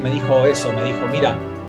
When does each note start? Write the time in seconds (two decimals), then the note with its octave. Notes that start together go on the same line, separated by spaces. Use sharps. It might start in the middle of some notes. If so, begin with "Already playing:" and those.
Already playing: B2 G3 D4
0.18 C#5
0.52 E5
1.17 F#2 E3 G3 C#5